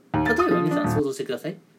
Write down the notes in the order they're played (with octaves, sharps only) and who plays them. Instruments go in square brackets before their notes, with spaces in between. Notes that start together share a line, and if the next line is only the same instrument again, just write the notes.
[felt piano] D#2
A6
D#6
F3
D4
D#1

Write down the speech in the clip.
例えば皆さん想像してください。